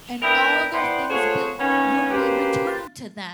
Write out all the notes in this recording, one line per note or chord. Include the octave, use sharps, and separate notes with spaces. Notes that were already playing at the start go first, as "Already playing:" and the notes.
B3 D4 E4 A#4 E5 G5
B3 E4 C5 D5 F#5 G5
A3 F4 G#4 C5 C#5 F#5
D#3 A#3 B3 C#4
F#2 A#3 G4 B4 C5